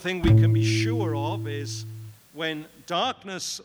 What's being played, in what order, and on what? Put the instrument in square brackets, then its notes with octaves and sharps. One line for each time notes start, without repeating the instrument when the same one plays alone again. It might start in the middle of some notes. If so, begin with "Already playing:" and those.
[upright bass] A2 E4